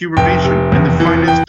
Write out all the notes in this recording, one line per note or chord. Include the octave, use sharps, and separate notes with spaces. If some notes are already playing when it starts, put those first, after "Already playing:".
F1 G5
C3
E2
E3
G5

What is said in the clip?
Eurovision and the finest